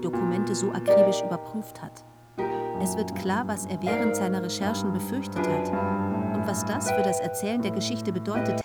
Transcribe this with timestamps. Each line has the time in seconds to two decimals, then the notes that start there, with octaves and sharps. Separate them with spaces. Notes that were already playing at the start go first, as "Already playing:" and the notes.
Already playing: B2 D#4 A#4
0.13 A#2
0.87 D#4 G4 A#4 D5
2.38 A#2 D#4 G4 A#4
2.74 F#2
3.12 G2
3.86 G#2 A#4 D5 F5
4.62 G2
5.36 F#2 D4 F4 G#4 B4
5.73 G2
6.11 A2
6.86 B4 E5 G5
7.60 A2
8.34 A2 G4 B4 D#5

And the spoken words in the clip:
Dokumente so akribisch überprüft hat. Es wird klar, was er während seiner Recherchen befürchtet hat und was das für das Erzählen der Geschichte bedeutet